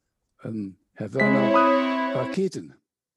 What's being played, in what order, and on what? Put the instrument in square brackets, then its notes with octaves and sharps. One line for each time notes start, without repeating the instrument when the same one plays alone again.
[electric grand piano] G#3 B6 [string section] C4 E4 C#5
[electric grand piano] B5 D#6 F#6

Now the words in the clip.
ähm, Herr Wörner, Raketen,